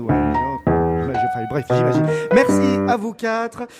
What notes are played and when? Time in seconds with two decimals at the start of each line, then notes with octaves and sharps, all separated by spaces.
0.09 D2
0.34 A#5
0.67 E2
1.14 F#5
1.70 B2
1.94 D#3
2.08 A#4
2.31 B4
2.49 G2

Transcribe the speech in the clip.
ou à une autre. J'imagine- Enfin bref, j'imagine. Merci à vous quatre.